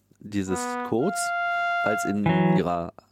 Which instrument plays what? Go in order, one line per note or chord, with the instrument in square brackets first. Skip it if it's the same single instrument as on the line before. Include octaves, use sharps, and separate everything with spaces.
[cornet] B3
F5
[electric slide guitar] E3 F#3